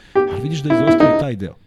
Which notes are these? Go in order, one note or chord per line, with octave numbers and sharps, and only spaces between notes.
G4
E4
E4
D#4